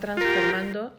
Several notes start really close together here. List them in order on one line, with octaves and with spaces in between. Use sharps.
F4 A#4 G4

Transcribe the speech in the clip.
transformando